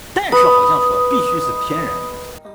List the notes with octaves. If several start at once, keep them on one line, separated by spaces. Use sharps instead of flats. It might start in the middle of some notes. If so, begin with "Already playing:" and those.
B4 D#6